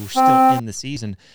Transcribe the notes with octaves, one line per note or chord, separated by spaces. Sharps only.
C4